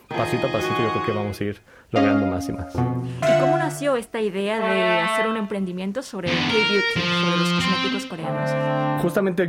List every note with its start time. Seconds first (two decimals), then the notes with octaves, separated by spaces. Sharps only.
0.11 D#3 F3 G#4 D#5
0.59 G#3 F#4
1.96 C#4 D#5 F5
2.74 F2 B2
3.22 D3 F4 E5 F#5
4.58 A3
6.27 E2 D3
6.50 A#4
6.96 F3
7.60 C4 C5
8.22 D3 A3 C4 D4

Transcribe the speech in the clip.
pasito a pasito yo creo que vamos a ir logrando más y más. ¿Y cómo nació esta idea de hacer un emprendimiento sobre el K-Beauty, sobre los cosméticos coreanos? justamente